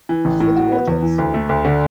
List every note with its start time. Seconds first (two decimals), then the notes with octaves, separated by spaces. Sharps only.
0.09 E3
0.25 A1
0.40 A2
0.56 F#4
0.72 B3
0.88 E2
1.02 E3
1.18 D2
1.34 A3
1.49 D2
1.65 D3